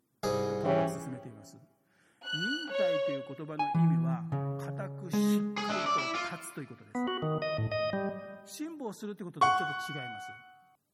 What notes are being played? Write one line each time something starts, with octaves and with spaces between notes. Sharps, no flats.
C2 G#2 G#4
E3 C#4 G4
F#6
C#5
G#5
E3
C#3
G#3
G#4
D4 E5
D5
E4
F4
B3
F#4
D#3
D#5
A2
D#5
G3
F#5 C#6